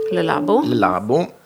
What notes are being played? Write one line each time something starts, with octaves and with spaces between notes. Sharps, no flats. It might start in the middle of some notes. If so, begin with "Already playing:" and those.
Already playing: A4
C#5
D4
D4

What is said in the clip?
Le Labo. Labo.